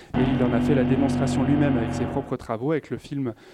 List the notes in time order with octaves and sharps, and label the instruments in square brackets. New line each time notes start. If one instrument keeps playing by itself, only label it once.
[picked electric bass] F#1 B3 D4